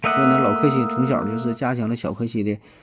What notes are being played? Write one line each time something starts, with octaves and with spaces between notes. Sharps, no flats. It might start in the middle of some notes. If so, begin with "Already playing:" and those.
A3 A#3 D#5 E5 F#5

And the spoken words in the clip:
所以呢老柯西从小就是加强了小柯西的